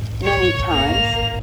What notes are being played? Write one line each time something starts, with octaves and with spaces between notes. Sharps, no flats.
C#5
A#3 F7